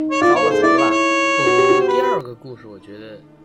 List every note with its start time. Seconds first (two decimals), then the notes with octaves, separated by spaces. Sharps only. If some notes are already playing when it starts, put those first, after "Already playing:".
Already playing: D#4
0.11 C#5
0.21 F4 D5
0.32 F4
0.36 C#5
0.42 A4
0.49 G#4 C5
0.63 E4 D5
0.78 C#5
0.90 C#5
1.46 F#4
1.57 G4
1.70 F#4
1.80 C5
1.88 B4
2.02 B4